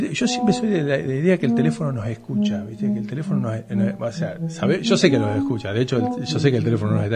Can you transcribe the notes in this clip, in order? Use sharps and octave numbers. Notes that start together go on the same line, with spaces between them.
B3
A#3
G#3
G#3
G3
G3
E3
E3
G3
A#3
C#4
B3
D#3
D#3
G3
E3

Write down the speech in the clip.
yo siempre soy de la, idea que el teléfono nos escucha, ¿viste? Que el teléfono nos, o sea, ¿sabe? yo sé que nos escucha, de hecho yo sé que el teléfono nos está